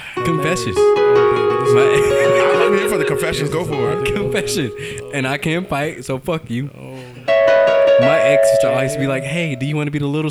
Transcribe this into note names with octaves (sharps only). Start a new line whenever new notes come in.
F#4
G#4
G#4 B4
F#4 A#4
G#4
F#4
G#4
F#4 A#4
A#4 C#5
F#4 A#4
G#4 B4
F#4 A#4
G#4
C#5 E5
B4 D#5
A#4 C#5
A#4 C#5
C#5 E5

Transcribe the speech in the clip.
confession, Oh baby, this My- is about I'm, I'm here for the confessions. Go for it. to go confession, oh. and I can't fight, so fuck you. Oh no. My ex used to always be like, "Hey, do you want to be the little